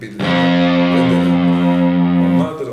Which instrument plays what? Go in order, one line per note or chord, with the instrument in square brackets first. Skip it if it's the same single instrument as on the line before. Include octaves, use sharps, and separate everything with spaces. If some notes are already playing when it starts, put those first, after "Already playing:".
[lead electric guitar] C2 F2